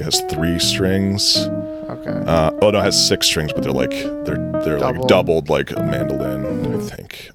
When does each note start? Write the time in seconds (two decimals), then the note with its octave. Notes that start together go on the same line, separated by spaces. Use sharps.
0.13 F#4 F#5
0.37 E4 E5
0.62 C2 A#2 G3
1.35 G#2 F3 A3 D4 D#4 D#5
2.08 G#2 D#3 G3 B3 D4 D5
2.33 D4 D5
2.58 D#4 D#5
2.82 C3 F3 A#3 E4 E5
3.49 C#5
3.55 B2 G3 A#3 C4 C#4 C5
3.80 C#4 C#5
4.04 D4 D5
4.29 F2 C3 F3 A#3 D#4 D#5
4.54 D#4 D#5
5.02 B2 G3 A#3 C#4
5.76 A2 E3 G3 E4 E5
5.88 E5
6.00 D#4 D#5
6.20 E5
6.25 D#4 D#5
6.44 C5
6.49 G#2 F3 A#3 B3 D4 B4
6.65 A4
6.74 G#3 G#4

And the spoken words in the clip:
it has three strings. okay. Uh, oh no, it has six strings, but they're like they're they're Double. like doubled like a mandolin. I think